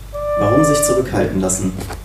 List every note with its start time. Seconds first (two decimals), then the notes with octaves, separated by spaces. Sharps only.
0.15 D5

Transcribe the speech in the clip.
Warum sich zurückhalten lassen